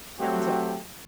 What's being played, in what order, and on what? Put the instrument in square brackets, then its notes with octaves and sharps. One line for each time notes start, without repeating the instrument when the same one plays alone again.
[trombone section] F#3 A3 C4 F#4 G4